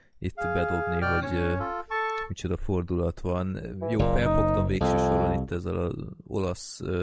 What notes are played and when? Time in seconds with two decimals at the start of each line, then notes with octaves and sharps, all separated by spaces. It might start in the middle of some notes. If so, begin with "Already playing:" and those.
0.38 G#4 F5
1.02 B2 D5 G5 F6
1.23 C#4 C#5
1.60 F4 A4
1.91 A4 A5 C#6
3.82 E3
3.99 F#1 A#2
4.25 D#4
4.80 C2 F2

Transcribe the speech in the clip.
itt bedobni, hogy micsoda fordulat van. Jó, felfogtam végső soron itt ezzel az olasz